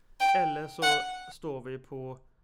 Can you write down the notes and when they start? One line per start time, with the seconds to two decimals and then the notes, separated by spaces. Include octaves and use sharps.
0.20 G5
0.83 F#5